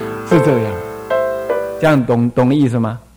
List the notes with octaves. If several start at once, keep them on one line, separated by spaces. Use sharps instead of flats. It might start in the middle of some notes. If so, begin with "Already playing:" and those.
Already playing: A2 G3 B3 E4 A4
A4 C5
C5 E5
B4 D5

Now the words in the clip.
是这样子。这样懂懂意思吗？